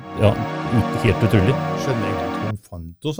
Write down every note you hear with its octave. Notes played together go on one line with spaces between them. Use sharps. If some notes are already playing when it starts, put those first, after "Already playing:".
Already playing: F#2 D#3 F#3 A#3 C#5
D5